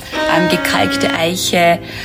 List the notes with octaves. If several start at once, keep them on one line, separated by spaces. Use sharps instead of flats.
D#4
C#4